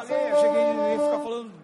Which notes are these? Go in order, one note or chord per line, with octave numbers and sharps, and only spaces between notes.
D4
D4
D4
D4
D4